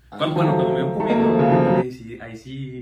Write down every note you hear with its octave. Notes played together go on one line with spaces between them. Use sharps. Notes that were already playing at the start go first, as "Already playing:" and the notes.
D#3
F3
A3
F#3
A3
A#3
A3
F3
C#3
F3
F#3